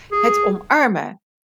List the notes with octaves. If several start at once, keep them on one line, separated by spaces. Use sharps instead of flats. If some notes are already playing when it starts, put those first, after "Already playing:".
G#4